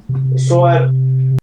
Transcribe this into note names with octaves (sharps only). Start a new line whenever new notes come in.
C3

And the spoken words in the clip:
svo er,